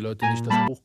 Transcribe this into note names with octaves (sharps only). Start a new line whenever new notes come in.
A#2 G#5 A#5
G3 A#3 A5 B5